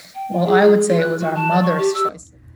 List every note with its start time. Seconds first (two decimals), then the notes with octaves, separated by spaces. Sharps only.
0.14 G5
0.31 F4
0.44 G#4
0.60 G#4
0.88 F4
0.99 F#6
1.19 F#4
1.34 A5
1.50 D5
1.62 C#6
1.77 G4
1.93 E6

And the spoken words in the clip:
Well, I would say it was our mother's choice.